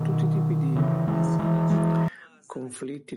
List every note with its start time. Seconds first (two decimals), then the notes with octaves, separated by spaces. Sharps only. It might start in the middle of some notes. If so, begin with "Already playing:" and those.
Already playing: B2 D#3
0.76 C#3 E3
1.08 E3 G#3
1.39 E3 G#3
1.70 E3 G#3